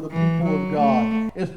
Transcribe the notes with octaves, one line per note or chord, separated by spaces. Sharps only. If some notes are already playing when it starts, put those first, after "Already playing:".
E3
F#3
A3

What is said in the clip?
the people of God. It's